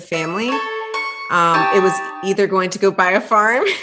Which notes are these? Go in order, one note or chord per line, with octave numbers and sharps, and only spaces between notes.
E5
A4 C#5
C#6
D#4 G4 C#5 A5